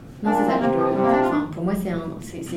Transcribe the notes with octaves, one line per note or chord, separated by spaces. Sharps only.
A#2 D4
D4
C4
C3 A#3
F3
C3 G3
A#3
D4
F4
D4